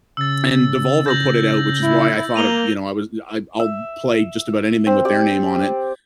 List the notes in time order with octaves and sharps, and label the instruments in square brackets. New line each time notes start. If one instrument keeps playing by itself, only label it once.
[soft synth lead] C#3 [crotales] E6 A6
[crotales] G6 A#6 F#7
[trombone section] E4
[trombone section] A#3 [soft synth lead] A#5 [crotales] D#7 F7 G7
[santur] E5
C4
G4 D5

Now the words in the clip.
and Devolver put it out, which is why I thought, it, you know, I was I, I'll play just about anything with their name on it.